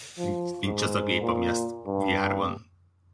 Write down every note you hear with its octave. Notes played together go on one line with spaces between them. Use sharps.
F3
G#2
A#2
G2